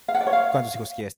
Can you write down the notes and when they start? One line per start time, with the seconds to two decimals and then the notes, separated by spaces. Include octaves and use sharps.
0.08 F5
0.14 F#5
0.21 D5
0.27 C#5
0.33 F5